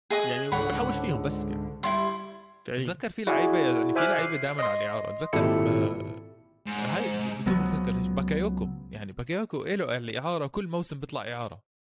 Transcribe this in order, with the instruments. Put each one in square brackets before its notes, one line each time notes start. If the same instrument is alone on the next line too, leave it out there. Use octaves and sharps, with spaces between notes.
[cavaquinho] G#4 D#5 D#6 [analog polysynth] G#5 F#6
[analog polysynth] C#2 G#2 D3 [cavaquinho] C#5 F#5 B5
[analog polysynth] G3 [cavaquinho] E4 F4 C6
[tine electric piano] E4 F#4 G#4 D5 G#5
C5 E5 G#5 D6 F6 F#6
C7
D#5 C6
G#1 A#2 E4 G4 A4 C#7
[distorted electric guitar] G#2
[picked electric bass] C#2 F3 F#3 B3